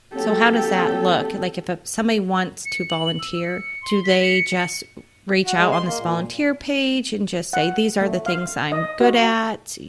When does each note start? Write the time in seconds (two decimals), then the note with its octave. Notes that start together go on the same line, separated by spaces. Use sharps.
0.14 F#3 A#3 C4 G4 A4
2.65 C#7
2.89 F#7
3.19 E6
3.43 C#7
3.82 C6
4.04 B6
4.23 C#7
5.46 F#4
5.57 G#3
5.72 C6
5.86 A#3
5.99 A#2
7.53 F#5
8.01 A3
8.26 F5
8.72 D#5
9.00 F#4